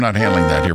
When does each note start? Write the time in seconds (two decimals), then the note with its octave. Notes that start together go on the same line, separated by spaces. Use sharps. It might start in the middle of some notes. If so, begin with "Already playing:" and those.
0.19 A4
0.24 C4 A#4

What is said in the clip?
not handling that here